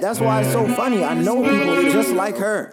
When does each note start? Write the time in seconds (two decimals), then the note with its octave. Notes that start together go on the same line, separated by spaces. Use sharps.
0.15 C3
0.65 B3
1.44 C#4